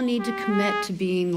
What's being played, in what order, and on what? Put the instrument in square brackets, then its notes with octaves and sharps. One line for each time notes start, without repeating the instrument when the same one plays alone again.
[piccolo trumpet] G4
G#4